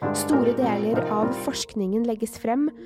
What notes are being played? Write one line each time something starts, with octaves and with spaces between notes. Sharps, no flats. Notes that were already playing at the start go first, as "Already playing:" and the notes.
G2 D3 G#3 D4 G4
A#2 G#3 C4 G4 A#4
A#2 G3 C4
C3 F3 C4 D#4 A#4
G3 C4 F4 A#4